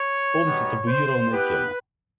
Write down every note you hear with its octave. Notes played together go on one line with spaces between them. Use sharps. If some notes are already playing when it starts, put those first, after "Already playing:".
Already playing: C#5
G3 B3 D#4 F#4
C5
B3 E4 G4 B4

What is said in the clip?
полностью табуированная тема.